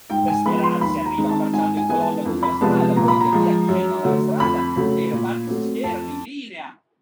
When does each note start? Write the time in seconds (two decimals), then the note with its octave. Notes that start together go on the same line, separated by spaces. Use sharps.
0.10 G#2 G5
0.28 G#5
0.45 F3 G#3 B3 B5
0.63 C6
0.81 D#2 B5
1.06 A#5
1.18 D#3 G#3 C4
1.29 A5
1.53 G#2 G#5
1.77 G#5
1.89 E3 G#3 B3 G#5
2.02 A5
2.25 F2
2.43 B5
2.61 C3 F3 G#3 B3 A5
2.78 A5
2.96 A#2 A#5
3.08 B5
3.21 A#5
3.32 F3 G#3
3.68 F#2
4.04 D3 F#3 A3
4.40 F2 B5
4.76 C#3 F#3 A3
5.12 A#2
5.47 F#3 A3 C4
5.83 F2 A5